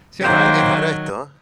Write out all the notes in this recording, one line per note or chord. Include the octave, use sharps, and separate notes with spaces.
D#3 F#3 A#3 C5 G5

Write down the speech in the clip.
Es, raro esto.